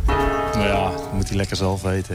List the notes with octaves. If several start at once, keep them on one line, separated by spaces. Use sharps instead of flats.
C#3 A3 D#4 G#4 D#5
C#3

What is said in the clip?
Nou ja, dat moet hij lekker zelf weten.